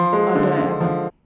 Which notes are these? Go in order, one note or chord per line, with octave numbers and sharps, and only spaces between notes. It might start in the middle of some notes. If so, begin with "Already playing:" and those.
Already playing: F3 C6
G#3
D3
D3
F3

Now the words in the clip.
Og det er altså,